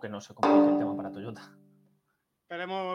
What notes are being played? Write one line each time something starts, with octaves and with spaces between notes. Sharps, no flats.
D3 G3